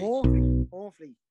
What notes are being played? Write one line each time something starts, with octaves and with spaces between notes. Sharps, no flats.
B1